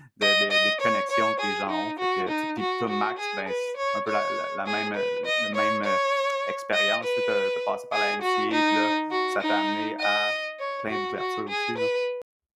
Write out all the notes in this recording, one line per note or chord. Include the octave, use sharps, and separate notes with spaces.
D#5
D#5
C#5
C#5
G#4
D#4
F#4
D#4
F#4
F#4
G#4
B4
C#5
C#5
G#4
B4
D#5
C#5
C#5
D#5
B4
G#4
F#4
D#4
F#4
D#4
D#5
C#5
F#4
F#4
G#4
B4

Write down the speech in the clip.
de, des connexions que les gens ont. Fait que, puis toi, Max, ben, c'est un peu la, même, même euh, expérience. Tu as, passé par la NCA, puis là, ça t'a amené à plein d'ouvertures aussi. Là.